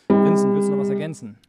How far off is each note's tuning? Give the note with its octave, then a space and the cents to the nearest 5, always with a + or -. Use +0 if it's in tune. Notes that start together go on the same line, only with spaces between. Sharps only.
G3 +35 C4 +0 D#4 +35